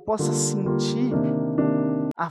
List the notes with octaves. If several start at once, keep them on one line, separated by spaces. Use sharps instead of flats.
D3 G3 A#3 F4
D3 G3 A#3 F4
C3 D#3 A#3 D4
C3 D#3 A#3 D4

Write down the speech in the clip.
possa sentir a